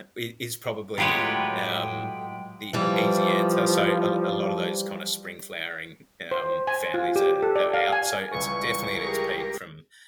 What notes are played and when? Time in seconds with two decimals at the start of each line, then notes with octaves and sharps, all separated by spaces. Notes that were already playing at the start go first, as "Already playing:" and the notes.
0.98 A2 F#3 G#3 F4 G4 B4 C#5 G5
2.73 E3 F3 G3
6.31 C5
6.67 G#5
6.94 F4
7.16 G4
7.43 A4
7.56 D5
7.74 F5
7.93 G#5
8.31 C#2 E3 G3 B4 G#5 C#6
8.97 G4 G#4 A#4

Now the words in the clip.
is probably um, the easy answer. So a, a, lot of those kind of spring flowering um, families are, are, out. So it's definitely at its peak from